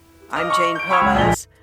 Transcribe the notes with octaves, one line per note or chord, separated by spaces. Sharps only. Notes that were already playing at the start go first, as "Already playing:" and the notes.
D#5 D6 F6
C#6
G6 D7
G5 B5 C#6 E6 F6 G#6
C#2
A#1 F3 D#5 B6 G7